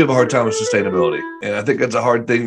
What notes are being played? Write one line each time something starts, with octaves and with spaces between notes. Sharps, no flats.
D#4
A4
G#4
A4
A4
B4
A4
F#4
E4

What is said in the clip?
have a hard time with sustainability, and I think that's a hard thing.